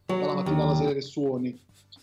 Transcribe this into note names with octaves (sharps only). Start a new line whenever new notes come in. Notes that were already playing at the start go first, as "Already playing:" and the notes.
F#3
D#2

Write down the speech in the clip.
dalla mattina alla sera che suoni